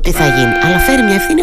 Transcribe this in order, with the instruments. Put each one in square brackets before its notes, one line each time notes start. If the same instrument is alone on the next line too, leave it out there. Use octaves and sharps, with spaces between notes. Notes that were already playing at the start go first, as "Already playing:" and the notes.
[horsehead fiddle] F4 G5